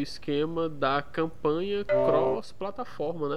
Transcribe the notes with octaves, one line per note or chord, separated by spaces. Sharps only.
C3 D5